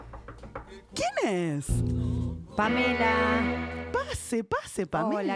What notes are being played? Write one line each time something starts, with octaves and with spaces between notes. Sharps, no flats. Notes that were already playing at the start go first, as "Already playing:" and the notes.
A#1 E2
E2 B3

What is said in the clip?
¿Quién es? Pamela. Pase, pase, Pamela.